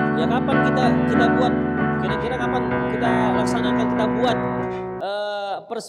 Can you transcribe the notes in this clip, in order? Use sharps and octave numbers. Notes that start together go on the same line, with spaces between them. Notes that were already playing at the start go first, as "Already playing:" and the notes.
Already playing: E2 D3 A3 D4 F#4
E2
D3 A3 D4 F#4
E2
D3 A3 D4 F#4
E2
D3 A3 D4 F#4
C#2
B2 F#3
C#2
B2 F#3
C#2
B2 F#3
C#2
B2 F#3
F#3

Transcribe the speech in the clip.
Ya kapan kita kita buat? Kira-kira kapan kita laksanakan? Kita buat uh,